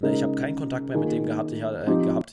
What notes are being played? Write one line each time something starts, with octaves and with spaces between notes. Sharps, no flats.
C#3 G#3 D#4 A#4
D#3 A#3 F4 G#4
F3 C4 D#4 G4